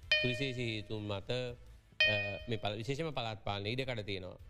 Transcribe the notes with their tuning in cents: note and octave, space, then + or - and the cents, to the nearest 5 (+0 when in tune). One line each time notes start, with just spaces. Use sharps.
D#5 -30
D#5 -10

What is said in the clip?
සුවිශේෂී හේතුන් මත පල විශේෂම පලත් පාලන ඉඩකට තියෙනවා.